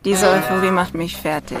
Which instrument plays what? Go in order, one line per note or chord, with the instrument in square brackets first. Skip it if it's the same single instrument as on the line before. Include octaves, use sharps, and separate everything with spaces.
[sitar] F#3
G#3
D#3
B2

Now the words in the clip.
Diese Euphorie macht mich fertig.